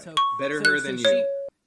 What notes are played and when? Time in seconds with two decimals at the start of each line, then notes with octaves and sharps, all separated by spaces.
0.17 C#6
0.65 F#6
1.05 C#5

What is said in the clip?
So Better so- her so than you. she-